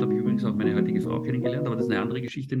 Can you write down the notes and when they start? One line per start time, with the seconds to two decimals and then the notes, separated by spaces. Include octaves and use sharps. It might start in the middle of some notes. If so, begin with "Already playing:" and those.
Already playing: G#3 D#4 F#4
0.26 C#3 G#3 B3
0.64 F3 G#3 B3 F#4
1.03 B2 A#3 D#4 A#4
1.41 B3 F4 B4 D#5
1.79 B3 F#4 A#4